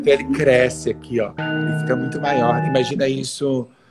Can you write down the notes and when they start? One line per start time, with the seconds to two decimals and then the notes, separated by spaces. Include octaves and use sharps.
0.13 D#2 A5
1.38 B2 D#3 A3 A5 F#6 F7
2.25 F#3 B3 G#5 A6 E7